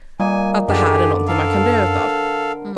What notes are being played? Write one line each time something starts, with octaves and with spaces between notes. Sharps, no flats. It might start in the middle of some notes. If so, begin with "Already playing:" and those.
A#2 G3 D#5 G#5
F#2 D3 G4 G#4 B4 D5
A4 A#4 C5 F5 A5